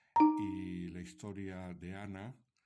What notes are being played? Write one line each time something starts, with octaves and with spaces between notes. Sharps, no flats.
D#4 A#5